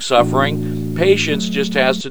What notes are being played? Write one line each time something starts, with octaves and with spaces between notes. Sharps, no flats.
A2 E3 A3 D4 F#4
F#3 A3